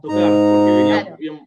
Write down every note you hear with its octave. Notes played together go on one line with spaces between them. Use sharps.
G#2 D#4 A#5